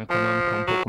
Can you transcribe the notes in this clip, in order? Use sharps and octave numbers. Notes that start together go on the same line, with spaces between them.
F3
F#3